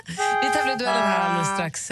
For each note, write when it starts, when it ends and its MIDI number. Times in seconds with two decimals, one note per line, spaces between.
0.19 0.74 68
0.19 0.76 79
0.86 1.63 55
0.86 1.17 76
0.86 1.17 80
1.20 1.62 79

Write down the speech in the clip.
Vi tävlar i duellen här alldeles strax.